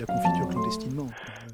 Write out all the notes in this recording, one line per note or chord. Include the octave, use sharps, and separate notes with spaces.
F#3 F5
F2 A5
F#3
A3 C6